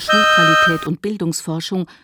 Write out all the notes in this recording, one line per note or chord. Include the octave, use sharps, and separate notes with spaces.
D#5 E6 G6